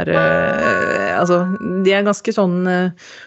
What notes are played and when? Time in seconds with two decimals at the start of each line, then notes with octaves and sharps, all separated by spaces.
0.13 C#5 G#5 D6 F#6
0.62 C#6 F#6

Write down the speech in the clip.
er eh, Altså, de er ganske sånn eh,